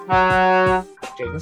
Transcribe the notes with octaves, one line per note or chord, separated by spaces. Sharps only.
F#3